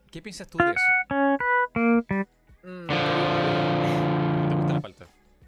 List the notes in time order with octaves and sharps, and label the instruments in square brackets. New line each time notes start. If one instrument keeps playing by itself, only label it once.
[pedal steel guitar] F4
F#5
C#4
B4
A#3
G3
[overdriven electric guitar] D3 F3